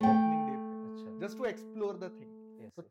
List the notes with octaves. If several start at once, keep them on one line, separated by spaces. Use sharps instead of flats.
A3 G5